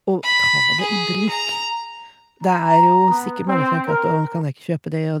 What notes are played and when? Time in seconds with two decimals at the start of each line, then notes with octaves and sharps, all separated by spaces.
0.23 B5
0.81 G#4
1.29 A#5
2.43 A#5
3.10 B3
3.48 C4
3.87 A#4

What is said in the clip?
og ta det i bruk. Det er jo sikkert mange som tenker at å, kan jeg ikke kjøpe det, og